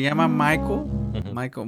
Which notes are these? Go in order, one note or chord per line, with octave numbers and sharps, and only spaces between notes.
G#3 B3
C2 C#4
C#2 A2